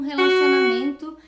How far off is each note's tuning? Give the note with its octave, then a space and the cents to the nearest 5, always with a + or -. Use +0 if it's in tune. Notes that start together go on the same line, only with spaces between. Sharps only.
F#4 +10